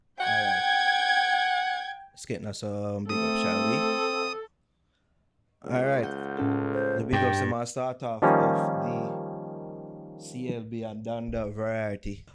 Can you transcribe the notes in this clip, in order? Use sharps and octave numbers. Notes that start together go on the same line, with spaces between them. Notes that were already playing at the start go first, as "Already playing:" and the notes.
F#5 G5 G#6
A3 C4 A4 D#6
C#2
F#5 G6
A2 C#4 A4
C5
G2 G5
D#3 F3 G3 A#3 C#4 D#4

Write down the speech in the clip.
All right. Let's get now some um, big up, shall we? Sure. All right. The big ups I'm gonna start off of the CLB and Donda variety.